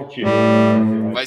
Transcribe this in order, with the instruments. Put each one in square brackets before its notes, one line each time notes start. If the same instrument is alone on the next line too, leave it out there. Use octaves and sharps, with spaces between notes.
[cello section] A2 [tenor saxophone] G3